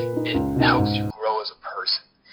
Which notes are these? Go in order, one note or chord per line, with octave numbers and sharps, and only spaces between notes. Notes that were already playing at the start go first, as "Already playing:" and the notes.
Already playing: A#2 B4
A#3 D#4
C#2
B2 A#3 D#4
G#2